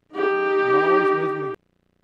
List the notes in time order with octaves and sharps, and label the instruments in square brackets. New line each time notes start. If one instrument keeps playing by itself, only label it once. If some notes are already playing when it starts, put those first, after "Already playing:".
[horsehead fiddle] D#4 G4